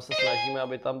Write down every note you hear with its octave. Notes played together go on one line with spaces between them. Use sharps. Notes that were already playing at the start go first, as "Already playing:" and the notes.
D#5
C5
G#5